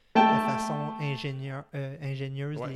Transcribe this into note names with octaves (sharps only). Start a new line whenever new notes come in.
A3 G5 A5